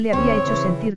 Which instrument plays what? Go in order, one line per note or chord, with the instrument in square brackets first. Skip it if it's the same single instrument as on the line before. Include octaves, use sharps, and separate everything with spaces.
[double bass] D#2 C#4 [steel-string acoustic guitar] C4 [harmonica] C#5
[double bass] C#3 E3